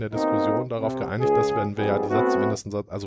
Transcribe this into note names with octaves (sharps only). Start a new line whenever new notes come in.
B2 A#3 C4 D#4
C3
C#2 G#4
C2 F2 G#2 G3 B3 G#4
A3 B3 C4 E4 F#4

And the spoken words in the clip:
der Diskussion darauf geeinigt, dass wenn wir ja die Satz, wenn das ein Satz, also